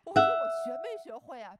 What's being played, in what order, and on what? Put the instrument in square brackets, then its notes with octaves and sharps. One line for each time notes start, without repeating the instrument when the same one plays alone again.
[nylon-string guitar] E5 F#5